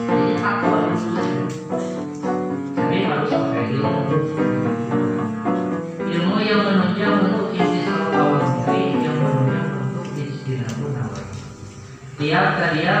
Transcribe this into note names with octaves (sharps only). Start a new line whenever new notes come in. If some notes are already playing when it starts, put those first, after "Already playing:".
Already playing: A#2
F3 A#3 D4
A#2
F3 A3 D4 F4
A2
F#3 A#3 D4
D#3
F#3 B3 E4
D3
F#3 B3 D4 F#4
C#3
F3 A#3 D4
A3
C#4 E4
A2
F3 A3 C#4
D#3
G3 B3 D#4
A#2
F#3 A#3 D4
A2
F#3 B3 D4 F4
E3
G3 B3
C3
D#3 G#3
A2
E3 G#3 B3 D4
A3
D4 F4 G#4
G3
B3 D4 G4
F3
A3 C#4 F#4
B2
G#3 C4
G3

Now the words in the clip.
jadi takwa dulu saja. Tapi harus pakai ilmu diri juga. Ilmu yang menunjang untuk intisal awal nyeri yang menunjang untuk istinabu nawai tiap kadia